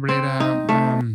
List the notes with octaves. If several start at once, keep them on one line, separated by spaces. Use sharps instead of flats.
C4
D#4
A3